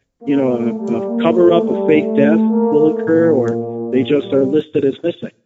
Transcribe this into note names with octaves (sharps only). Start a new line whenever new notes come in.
A#3
A3
G3
A#3
A3
G3
A3
A#3
A3
A#2
A#2
A#2
G3